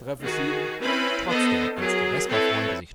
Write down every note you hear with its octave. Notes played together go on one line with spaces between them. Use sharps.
D#3 F#4 G#4
C4 C#4 E4 B4 B5
B3 D4 A4 C5 D#5
F#3 G#4 A#4
C4 E4 A4 B4 C#5